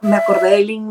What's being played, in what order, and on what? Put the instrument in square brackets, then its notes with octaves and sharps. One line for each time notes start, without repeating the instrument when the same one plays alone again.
[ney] E5